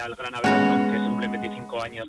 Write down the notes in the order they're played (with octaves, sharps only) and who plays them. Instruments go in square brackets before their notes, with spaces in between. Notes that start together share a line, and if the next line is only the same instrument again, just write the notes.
[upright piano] G#3 B3 [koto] C#4 F#4 C#5 [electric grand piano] F#5